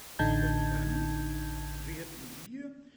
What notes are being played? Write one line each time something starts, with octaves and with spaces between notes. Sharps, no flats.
A1 D3 D#4 A5 G6 G#6